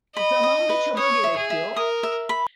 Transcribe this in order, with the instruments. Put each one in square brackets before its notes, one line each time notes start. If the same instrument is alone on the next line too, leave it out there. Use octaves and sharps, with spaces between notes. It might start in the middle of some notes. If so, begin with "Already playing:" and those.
[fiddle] D#5 [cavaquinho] B5
[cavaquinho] D#6
B4
[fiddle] C#5 [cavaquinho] D#6
[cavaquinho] E5
[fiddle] G#4
[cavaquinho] E5
[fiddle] A#4 [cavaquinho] D#6
[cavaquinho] E5
B5